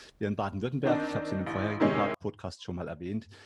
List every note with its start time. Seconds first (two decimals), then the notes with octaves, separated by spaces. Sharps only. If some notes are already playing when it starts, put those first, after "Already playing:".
0.85 D#3 C4 D4 D#4
1.47 A1
1.80 C3 D#3 G#3 C#4